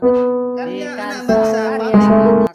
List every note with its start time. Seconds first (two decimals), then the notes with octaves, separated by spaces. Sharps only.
0.02 B3
1.29 A3
1.94 G#3
2.10 A3
2.25 A#3